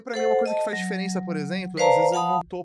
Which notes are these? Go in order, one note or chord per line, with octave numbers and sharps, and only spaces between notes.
A4 C5 F#5
D#5 A5
F#3
B4 C5 D5 F5 A5 A#5
F5 F#5 A5 B5 D#6